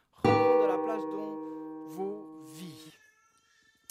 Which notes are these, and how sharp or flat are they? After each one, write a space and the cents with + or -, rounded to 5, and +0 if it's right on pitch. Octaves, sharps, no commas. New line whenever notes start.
D#3 +15 G4 +0 B4 -5